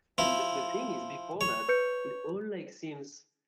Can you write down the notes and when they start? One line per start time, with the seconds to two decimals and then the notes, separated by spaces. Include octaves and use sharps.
0.18 F3 E4
1.41 C#5
1.69 B4 G6 C#7